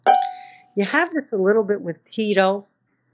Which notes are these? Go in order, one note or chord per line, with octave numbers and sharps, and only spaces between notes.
F#5 G5